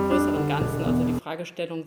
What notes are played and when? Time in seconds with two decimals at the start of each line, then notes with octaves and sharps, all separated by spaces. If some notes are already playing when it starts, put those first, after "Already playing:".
Already playing: F2 G3
0.11 D4
0.36 D3
0.61 E1
0.86 E2